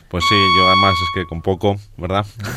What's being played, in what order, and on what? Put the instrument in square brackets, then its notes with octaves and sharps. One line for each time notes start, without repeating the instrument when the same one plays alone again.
[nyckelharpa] C#6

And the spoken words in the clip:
Pues sí, yo además es que con poco, ¿verdad?